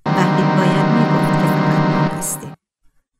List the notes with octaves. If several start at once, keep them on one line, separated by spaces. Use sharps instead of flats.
D3 D#3 F#3 G3 A#3 C4